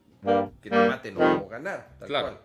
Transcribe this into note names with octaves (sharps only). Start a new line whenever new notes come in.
G2 G3 A#3
G2 G3 A#3
F2 C3 D#3 G3